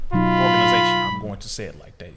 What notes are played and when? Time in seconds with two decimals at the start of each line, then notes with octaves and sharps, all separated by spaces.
0.13 B2 F#3 D#4 F4 B5